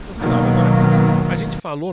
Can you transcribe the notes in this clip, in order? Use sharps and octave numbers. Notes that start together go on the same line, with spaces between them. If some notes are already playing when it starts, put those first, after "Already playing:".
B2 D#3 F#3 A#3